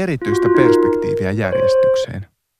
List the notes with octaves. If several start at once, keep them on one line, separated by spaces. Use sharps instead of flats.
F4
F#4
F4
D#4
A#4
C#5
C5